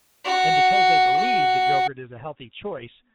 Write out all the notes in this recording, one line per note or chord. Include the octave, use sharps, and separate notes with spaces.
F#4
F#4